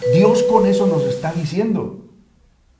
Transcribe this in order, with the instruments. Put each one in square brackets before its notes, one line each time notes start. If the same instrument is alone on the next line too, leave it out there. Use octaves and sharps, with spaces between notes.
[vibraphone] B4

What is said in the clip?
Dios con eso nos está diciendo,